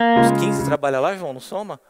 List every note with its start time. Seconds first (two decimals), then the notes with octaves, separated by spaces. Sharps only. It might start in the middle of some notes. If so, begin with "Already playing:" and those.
Already playing: A#3
0.16 C#3 G#3 F4
0.60 C#3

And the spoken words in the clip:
Uns 15 trabalha lá, João, não soma?